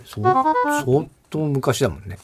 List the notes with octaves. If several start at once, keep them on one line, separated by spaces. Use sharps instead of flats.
F#4
C4
D#4
B4
D4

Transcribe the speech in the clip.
そう相当昔だもんね。